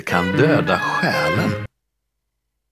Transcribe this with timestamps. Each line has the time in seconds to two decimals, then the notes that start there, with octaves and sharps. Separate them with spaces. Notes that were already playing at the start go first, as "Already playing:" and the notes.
0.11 B4
0.33 D3
0.67 G#5
1.13 C5
1.35 G#2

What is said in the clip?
kan döda själen.